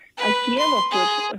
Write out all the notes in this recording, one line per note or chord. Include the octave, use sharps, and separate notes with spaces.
B4
C6
G#4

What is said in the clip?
að gefa okkur